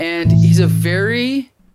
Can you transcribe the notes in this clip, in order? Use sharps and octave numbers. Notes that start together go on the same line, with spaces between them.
A2 E3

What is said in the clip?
and he's a very